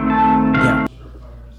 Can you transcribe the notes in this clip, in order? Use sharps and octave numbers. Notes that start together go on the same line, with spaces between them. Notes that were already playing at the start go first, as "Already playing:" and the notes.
Already playing: D#3 A3 C4
A5
D#3 A3 C4 F5